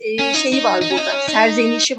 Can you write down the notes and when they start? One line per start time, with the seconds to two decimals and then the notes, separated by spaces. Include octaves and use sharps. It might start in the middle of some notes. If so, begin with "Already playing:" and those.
0.19 C#4
0.34 D#4
0.53 D#4
0.82 D#4
0.90 C#4
0.97 D#4
1.12 C#4
1.28 D#4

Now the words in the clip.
e, şeyi var burada, serzenişi